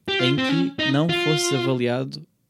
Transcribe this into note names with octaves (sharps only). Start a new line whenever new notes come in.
G4
F4
C4
C#4
D#4
F4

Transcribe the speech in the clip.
em que não fosse avaliado